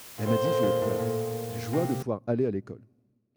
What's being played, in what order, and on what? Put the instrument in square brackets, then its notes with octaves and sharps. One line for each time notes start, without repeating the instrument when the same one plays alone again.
[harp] A#2
[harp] A2 [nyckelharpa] C5
[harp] A#2
A#2
A2
A#2
C3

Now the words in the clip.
Mais elle m'a dit, je, voilà, la joie de pouvoir aller à l'école.